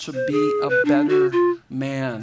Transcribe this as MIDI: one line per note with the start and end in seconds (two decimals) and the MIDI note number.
0.14 0.31 72
0.32 0.69 68
0.69 0.84 71
0.85 1.07 62
1.09 1.27 66
1.32 1.51 65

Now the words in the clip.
to be a better man